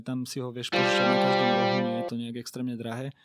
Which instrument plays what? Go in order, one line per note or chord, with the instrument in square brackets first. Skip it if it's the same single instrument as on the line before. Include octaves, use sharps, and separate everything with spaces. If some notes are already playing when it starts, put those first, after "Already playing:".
[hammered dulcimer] F3 [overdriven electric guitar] G3
[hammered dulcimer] G5